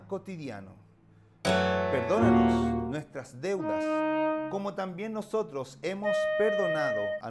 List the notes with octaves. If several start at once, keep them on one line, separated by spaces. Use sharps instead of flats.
F#2 E3 F#3 A3
D#1 A#3 F4 F#4
D#4
D#5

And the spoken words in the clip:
cotidiano Perdónanos nuestras deudas, como también nosotros hemos perdonado a